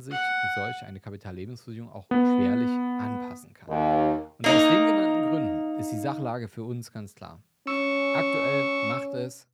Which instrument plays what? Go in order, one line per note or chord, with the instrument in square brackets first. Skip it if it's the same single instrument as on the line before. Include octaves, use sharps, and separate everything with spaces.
[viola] F#5
[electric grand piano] B3
[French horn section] D#2
[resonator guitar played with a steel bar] A#3 D#4
[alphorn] C#4 [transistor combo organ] C#6 E6